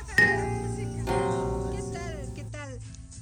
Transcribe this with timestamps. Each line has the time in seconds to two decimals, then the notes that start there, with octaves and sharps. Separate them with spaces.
0.18 A#1 F2 G4 G#4 A#6
1.07 C3 F#3 C6